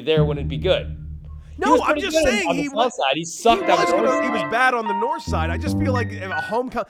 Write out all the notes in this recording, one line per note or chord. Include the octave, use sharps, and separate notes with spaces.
D#1 D2 D#3 D4
E4 F4 C5
D4 E5
A#5
E2
G2
A#6
F#6